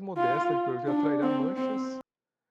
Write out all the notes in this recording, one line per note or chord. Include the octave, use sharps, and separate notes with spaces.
F4
D4
C4
C4